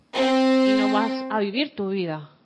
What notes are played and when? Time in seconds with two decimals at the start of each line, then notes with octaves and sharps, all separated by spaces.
0.14 C4